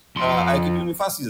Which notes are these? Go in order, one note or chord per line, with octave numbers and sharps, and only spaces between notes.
F2 C6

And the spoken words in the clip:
Uh, a equipe do Unifacisa.